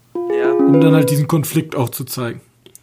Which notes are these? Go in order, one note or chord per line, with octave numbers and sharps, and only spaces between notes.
F4
G#4
F4
C#4
B4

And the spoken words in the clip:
ja, um dann halt diesen Konflikt auch zu zeigen.